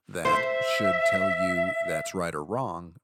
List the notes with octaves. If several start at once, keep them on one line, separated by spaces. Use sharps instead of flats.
C5 E5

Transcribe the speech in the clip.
that should tell you that's right or wrong.